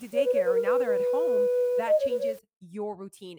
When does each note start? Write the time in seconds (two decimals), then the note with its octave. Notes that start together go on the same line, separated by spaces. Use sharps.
0.13 C#5
0.22 B4
0.32 C#5
0.42 B4
0.52 A#4
0.63 B4
0.84 B4
1.86 D#5
1.97 C#5
2.07 B4
2.18 C#5